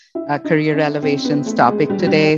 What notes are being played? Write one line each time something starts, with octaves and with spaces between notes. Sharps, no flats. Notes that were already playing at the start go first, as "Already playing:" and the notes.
E4
D#4
C#4
C4
B3
A3
G#3
G3
F#3
G3